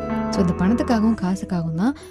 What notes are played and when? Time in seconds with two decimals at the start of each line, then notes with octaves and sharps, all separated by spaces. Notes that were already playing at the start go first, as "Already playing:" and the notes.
Already playing: D2 B3 E5
0.10 A3
0.33 E2
0.57 F#3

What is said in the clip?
ஸோ இந்த பணத்துக்காகவும் காசுக்காகவும் தான்